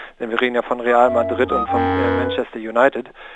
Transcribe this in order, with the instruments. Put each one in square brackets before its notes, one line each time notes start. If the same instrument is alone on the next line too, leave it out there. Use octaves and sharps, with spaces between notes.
[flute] D6
[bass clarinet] F#2 [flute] E5
[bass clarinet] C2 [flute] D#6
[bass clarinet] F#2 [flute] G5
[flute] B4